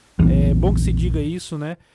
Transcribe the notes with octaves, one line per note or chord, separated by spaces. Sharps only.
A#1 E2